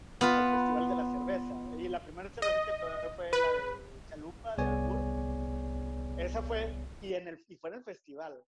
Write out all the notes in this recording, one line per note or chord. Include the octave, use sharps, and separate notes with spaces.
B3 F4 B4
D#5
B4
C2 B3 G#4 C#5 D5 G#5